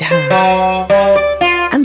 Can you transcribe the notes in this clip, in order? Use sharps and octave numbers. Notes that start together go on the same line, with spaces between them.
C5
F#3
G3
D5
F4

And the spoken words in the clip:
have. And